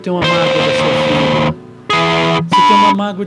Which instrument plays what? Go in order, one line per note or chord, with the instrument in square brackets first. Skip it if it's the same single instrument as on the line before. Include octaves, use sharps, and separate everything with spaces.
[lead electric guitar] D#2 C5
E3 G#4
D4 B5